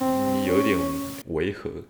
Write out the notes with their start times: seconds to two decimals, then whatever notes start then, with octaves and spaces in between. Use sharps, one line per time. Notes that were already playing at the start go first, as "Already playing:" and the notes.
Already playing: C4
0.47 C#4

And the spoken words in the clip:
你有一点违和，